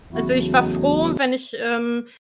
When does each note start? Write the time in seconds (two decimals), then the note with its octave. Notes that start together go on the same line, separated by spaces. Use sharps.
0.12 E2 C#3 F#3 A3 E4 F#4
0.52 D#4